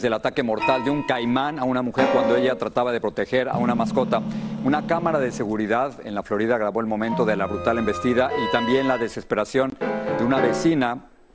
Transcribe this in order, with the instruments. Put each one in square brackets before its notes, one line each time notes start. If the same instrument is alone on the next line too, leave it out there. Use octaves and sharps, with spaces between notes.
[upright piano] E4 A#5 D#7
G3 A#3 C4 C#4
[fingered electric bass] D3 F#3 G#3 A3
[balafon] F3 A#5
[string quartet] F2 C5 D#6
[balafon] A4 A#4 F#5 [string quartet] C#5 E5 B5
[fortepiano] E3 G#3 A3 B3 C4
D3 E3 F3
D#3 F#3 A3 C4 G4 C#5